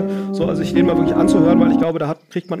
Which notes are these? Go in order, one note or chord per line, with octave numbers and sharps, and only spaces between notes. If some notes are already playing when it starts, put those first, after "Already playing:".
Already playing: G3
F3
F3
C#4
F4
D#4
F4
D#4
C#4
C#4
A#3
C4